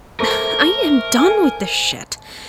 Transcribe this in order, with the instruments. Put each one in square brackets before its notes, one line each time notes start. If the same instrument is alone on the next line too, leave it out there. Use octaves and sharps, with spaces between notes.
[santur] A3 C5 D6 [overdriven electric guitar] A#4
[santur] G#5